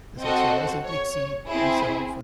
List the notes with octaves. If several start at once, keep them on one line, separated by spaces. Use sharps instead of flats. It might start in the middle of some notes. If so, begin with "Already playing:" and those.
C4 F#4 A4 D#5
C#5
C4 E4 G#4